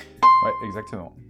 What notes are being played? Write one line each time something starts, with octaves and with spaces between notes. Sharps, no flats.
C6